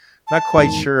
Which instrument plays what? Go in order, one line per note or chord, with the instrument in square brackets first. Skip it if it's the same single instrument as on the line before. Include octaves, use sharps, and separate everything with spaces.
[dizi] A5
[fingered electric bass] E2 G#2 D#3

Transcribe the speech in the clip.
not quite sure